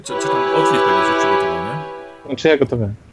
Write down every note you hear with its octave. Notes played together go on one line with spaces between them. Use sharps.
E4 G4 B4 C#5 G#5